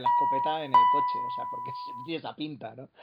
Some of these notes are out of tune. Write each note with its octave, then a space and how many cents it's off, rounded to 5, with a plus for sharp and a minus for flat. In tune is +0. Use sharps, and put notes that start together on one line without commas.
B5 -40
B5 +5